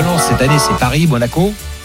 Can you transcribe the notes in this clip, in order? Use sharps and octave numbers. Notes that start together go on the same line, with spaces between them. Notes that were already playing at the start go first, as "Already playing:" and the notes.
Already playing: A#3 C#4 F#4
E5
D#5
F#3 A3 D4 E5